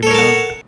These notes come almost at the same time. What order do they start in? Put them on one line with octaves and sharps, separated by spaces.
A4 C#5 A#4 A5 F#5